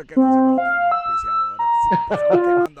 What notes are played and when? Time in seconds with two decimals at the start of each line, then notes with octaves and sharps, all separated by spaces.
0.16 C4
0.58 F5
0.92 E6
1.59 A#5
2.14 D5
2.33 F4